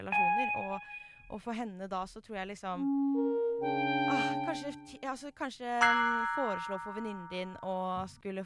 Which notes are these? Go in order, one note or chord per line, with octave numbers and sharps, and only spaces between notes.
G#5
C#4
A#4
C#3 D4 G5
A#5 D6 E6 F#6 G#6 C7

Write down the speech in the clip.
relasjoner. Og, og for henne da så tror jeg liksom ah, Kanskje, altså, kanskje um, foreslå for venninnen din å skulle